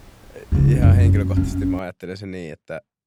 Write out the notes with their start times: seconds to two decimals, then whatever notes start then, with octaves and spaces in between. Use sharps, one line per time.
0.52 C#2 D#4
0.82 F#2
1.37 C#4